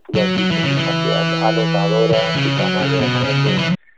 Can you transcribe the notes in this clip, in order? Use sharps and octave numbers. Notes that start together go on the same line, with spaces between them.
F#3
F#3
E3
C#3
E3
E3
C#3
F#3
C#3
B2
C#3
F#3
E3